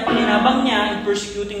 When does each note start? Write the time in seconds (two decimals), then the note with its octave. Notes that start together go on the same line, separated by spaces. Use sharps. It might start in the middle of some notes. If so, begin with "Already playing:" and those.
0.08 A#3 B3 D#4 F#4